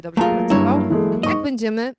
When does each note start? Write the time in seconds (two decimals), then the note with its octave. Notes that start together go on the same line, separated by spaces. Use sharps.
0.17 F#3 A3 A#3 F4 G#4 A5 A#5
0.50 G2 G3 E4 C#5 A#5
0.90 E3 G#3 A3
1.23 G#2 D#5 C#6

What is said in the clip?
dobrze pracował, jak będziemy